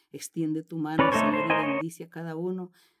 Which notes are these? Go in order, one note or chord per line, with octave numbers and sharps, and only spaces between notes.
C#4 B4 C#5 D5
A3 D#4 A4 C5 C#5
C5
A#4 C5 D#5 G#5
C#5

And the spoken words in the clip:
Extiende tu mano, Señor, y bendice a cada uno